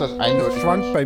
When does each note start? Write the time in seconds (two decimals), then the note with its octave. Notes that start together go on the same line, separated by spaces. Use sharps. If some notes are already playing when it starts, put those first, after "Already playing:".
Already playing: B3
0.23 C5
0.56 D5